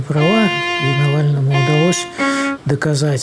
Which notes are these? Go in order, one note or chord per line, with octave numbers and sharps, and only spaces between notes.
F4
F4
C#4